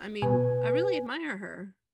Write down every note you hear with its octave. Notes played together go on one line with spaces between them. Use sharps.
B2 B4 G#5